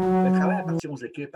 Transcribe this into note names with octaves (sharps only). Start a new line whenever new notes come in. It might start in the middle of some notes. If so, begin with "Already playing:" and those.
Already playing: F#3
E3